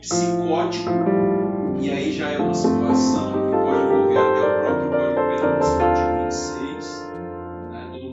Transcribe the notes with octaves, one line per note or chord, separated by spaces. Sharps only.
A2 F3
A2 F3
F3
G3
G3
F2 D3
F2 D3 F3 A3
A3 C4
A3 C4
G2 D#3 C4 D#4
D#4 G4
F4 A4
G4 A#4
G2 D#3 G4 A#4
A4 C5
A#4 D5
F2 D3 A#4 D5
A#4 D5
A4 C5
F2 D3 A#4 D5
A4 C5
F4 A4